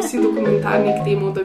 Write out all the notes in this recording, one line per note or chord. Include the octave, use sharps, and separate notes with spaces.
A3 C#4 E4 G#4
C#5
D#3 G#4 B4
A3 C#4 B4 D#5
D#5 F#5
D#3